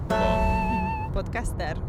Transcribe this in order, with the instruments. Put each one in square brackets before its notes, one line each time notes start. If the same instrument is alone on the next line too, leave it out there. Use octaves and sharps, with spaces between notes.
[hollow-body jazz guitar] F#3 A3 C#5 [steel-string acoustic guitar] E5 [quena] A5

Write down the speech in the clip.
Van. Podcaster?